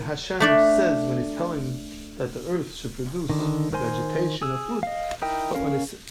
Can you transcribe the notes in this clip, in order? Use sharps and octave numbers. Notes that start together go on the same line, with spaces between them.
A3 D4 D5
D3 D#3
D#3 A#4 C5 G#5 C6
G#4 E6
D#5 F5
D#4 E4 A#4 G5
C#4 A#4 F5